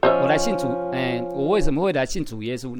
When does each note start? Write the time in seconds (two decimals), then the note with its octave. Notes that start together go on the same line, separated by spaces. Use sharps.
0.03 F3 C#4 C5 D#5 E5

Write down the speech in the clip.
我来信主？哎，我为什么会来信主耶稣？